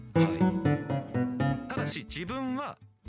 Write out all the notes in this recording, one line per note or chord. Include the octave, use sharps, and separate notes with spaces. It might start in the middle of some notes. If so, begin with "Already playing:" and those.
E3
F#3
D3
C#3
B2
C#3
D3